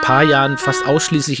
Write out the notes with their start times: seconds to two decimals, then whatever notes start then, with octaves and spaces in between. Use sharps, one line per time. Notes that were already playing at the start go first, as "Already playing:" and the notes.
Already playing: D#4
0.63 F#4